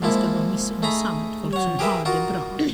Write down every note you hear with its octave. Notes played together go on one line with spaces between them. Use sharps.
G#2 F3 A#3 E4
A3 D#4 G#4 A#5 B5
C#5 F#5
G4 G#4 A#4 B4 E5
D#4 F4 F#4 A#4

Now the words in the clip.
man ska vara missunnsam mot folk som har det bra.